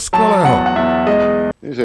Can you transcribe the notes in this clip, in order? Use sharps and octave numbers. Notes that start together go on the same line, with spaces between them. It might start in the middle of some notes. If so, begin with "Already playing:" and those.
F#3 A5
E2 F#5
F#5
E2 E5
G#3 D#5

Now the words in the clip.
skvelého. Že,